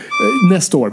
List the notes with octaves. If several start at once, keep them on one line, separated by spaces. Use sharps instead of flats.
D6